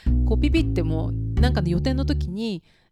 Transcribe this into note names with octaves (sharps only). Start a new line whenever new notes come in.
B1
A1
D2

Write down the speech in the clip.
こうピピってもなんかの予定の時に